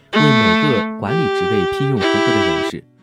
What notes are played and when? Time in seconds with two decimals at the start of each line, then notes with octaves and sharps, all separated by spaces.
0.13 A3
1.08 G4
1.98 E4 G4